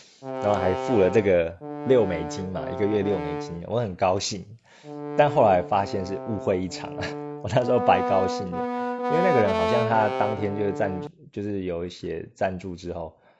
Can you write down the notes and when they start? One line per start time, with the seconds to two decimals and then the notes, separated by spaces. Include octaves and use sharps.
0.24 C3
1.62 D3
2.54 C3
3.01 D3
4.85 D3
5.76 C3
6.68 D3
7.60 B3
8.53 B3
8.99 B3
9.44 A3
9.91 C3
10.37 D3